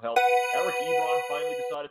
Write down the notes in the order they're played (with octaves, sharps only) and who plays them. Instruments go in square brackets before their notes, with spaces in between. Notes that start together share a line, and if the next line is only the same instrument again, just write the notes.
[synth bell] B4 F#5 D#7